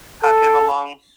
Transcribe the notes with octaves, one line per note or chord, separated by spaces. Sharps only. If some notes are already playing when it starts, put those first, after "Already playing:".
A4